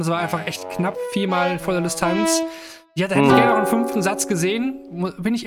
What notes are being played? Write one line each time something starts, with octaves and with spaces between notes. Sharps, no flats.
G#2
F#2
B4
C#4
E3
E4
C#4 F#4 G4 B4